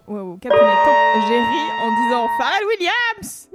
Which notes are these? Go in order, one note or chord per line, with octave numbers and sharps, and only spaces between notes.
A3 A4 D5 A#5